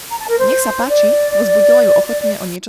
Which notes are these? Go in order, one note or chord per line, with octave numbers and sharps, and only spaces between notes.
A#5
A5
A#4
C5
D5